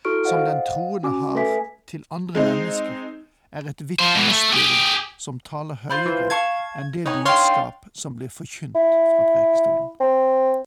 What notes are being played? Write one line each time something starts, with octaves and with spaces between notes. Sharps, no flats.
E4 F#4 A4 C#6 F6 D7
C5 D#5 F5 F#5
C#4 F#4 G#5 D6
A3 A4 B4 E5 G#5 B6
G#3 C4 D#4
F3 C5
B2 E3
A3
G4 G#4
F4 C5 B5
E3
F5 A5 C#6 G#6
D#4 B4 C#5 G#5
D4 D#4 C#5 F5 G5 C6
E4
C4